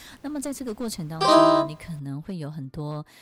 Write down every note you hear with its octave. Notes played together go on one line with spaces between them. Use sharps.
D#4 E4 G4 C5